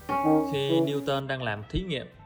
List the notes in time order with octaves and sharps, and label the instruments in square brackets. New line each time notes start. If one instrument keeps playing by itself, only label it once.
[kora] C#4
[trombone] D#3
E3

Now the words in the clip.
khi Newton đang làm thí nghiệm